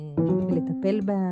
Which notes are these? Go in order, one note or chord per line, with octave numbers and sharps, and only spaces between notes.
E3
F#3
F#3
C4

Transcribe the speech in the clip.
ולטפל